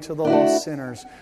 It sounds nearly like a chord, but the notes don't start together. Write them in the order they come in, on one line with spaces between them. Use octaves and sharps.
D4 E4 F#4 A3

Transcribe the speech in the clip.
to the lost sinners,